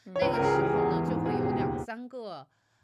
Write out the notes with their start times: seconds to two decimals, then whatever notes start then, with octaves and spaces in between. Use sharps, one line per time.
0.16 C#5
0.21 C#2 B4
0.33 A#4
0.39 C#2
0.45 G#4
0.55 E3 G4
0.65 G#4
0.73 E2
0.91 E3
1.08 G#2
1.25 B2 G#4
1.34 G4
1.43 C#2 G#4
1.51 G4
1.60 D#2